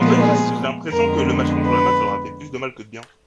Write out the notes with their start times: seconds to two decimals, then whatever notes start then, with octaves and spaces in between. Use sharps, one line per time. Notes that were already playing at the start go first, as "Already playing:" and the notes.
Already playing: A#2 F3 G#3 B3
0.19 G#4
0.91 F2 D3 G#3 B3 A#4
1.63 B4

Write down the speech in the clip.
En fait, voilà, j'ai ils l'impression que le match contre la Malte, ça leur a fait plus de mal que de bien.